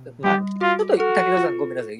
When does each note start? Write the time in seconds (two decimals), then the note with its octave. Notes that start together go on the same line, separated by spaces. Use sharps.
0.24 G3 G4
0.61 F4 F#4
0.99 F#4 A4
1.37 F4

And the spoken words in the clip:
うんはいちょっと武田さんごめんなさい。